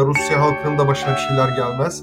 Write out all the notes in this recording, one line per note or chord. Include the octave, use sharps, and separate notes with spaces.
G4 C#5 G5 A5 C#7
E5 F#5